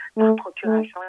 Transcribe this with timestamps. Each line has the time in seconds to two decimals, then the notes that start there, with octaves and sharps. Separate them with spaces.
0.18 A3
0.65 A3